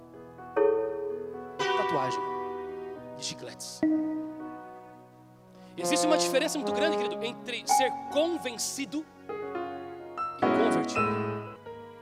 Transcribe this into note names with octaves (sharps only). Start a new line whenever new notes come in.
E4 G#4 A4 C#5
F#4 G4 B4
D#4
F3
G#3
G5 G#5
G#4
F4
E6
G#3 B3 C#4 D#4 E4 F#4
A2 G#3 E6 D#7 E7